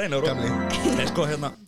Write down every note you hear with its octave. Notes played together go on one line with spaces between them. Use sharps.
F2 G3 A#3 C4 E4 B6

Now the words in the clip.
að gamli. sko, hérna,